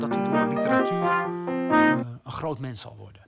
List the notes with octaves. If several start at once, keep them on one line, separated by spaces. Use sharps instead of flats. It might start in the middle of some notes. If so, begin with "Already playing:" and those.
Already playing: A#2
G3
A#3 D#4
D#5
C4
G4
F3 F4
F3
C4
A#2 D#4